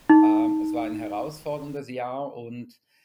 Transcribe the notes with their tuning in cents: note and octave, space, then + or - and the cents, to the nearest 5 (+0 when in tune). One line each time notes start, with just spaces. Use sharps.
D#4 +15